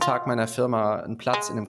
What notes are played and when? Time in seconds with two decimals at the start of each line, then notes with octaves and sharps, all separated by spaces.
0.01 F4
1.33 G#3